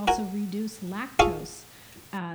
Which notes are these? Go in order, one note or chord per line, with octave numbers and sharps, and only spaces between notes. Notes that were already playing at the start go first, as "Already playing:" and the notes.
F#4 A#4 G#5
F4 G#4 A4 F5 C#6 D#6